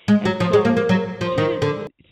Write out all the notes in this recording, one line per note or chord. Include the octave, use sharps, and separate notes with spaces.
G#3
F#3
F3
G#3
A#3
A#3
F#3
F3
D#3
D3